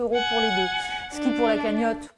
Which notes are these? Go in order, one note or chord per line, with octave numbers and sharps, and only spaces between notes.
F#5 G#5
D4